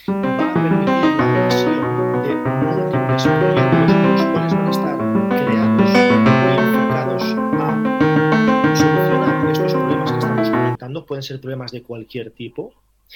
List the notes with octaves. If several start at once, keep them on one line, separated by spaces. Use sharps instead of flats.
G3
C4
D#4
E3
G3
C4
D#4
B2
F#3
B3
D#4
B2
F#3
B3
D#4
C3
D#3
F#3
C3
C3
D#3
F#3
C3
E3
G3
C4
E4
E3
G3
C4
E4
A2
G3
B3
A2
A2
G3
B3
A2
C3
F#3
A3
C4
C3
F#3
A3
C4
D#3
A3
C4
D#3
D#3
A3
C4
D#3
D#3
F#3
C4
D#3
D#3
F#3
C4
D#3
B2
A3
E4
B2